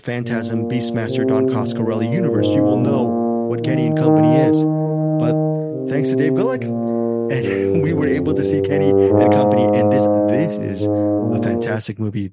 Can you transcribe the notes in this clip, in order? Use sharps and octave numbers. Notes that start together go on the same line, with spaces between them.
A#2
C3
A#2
A#2
G#2
A#2
D#3
D#3
D#3
D#3
C3
A#2
G2
F2
G2
G2
G#2
G#2
A#2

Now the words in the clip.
Phantasm Beastmaster Don Coscarelli universe. You will know what Kenny and Company is. But thanks to Dave Gullick, and we were able to see Kenny and Company. And this, this is a fantastic movie.